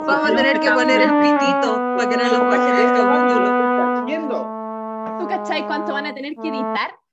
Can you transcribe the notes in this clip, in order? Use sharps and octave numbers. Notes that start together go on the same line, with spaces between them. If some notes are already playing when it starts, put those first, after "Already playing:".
Already playing: D#4
D4
C#4
B3
A3
G#3
A3